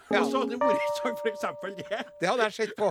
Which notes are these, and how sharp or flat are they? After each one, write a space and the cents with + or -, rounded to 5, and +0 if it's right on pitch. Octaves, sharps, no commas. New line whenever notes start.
A#3 +10 C#4 -30 G#4 +0
D5 +0 A#5 +0